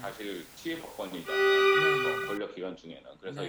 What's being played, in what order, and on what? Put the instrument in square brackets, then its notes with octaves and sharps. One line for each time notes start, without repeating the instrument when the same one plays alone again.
[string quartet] G4 D6 D#6 F#6